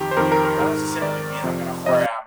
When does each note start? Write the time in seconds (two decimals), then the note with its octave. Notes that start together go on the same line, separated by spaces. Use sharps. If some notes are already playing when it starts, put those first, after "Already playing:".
Already playing: F2 D#3 G4
0.11 C5
0.17 F2 D#3 A#4
0.32 A#4
0.45 A#4
0.59 G#2 D#3 A#4
1.01 G#2 D#3 D5
1.44 F2 C3 F3
1.86 C3 F3 D#5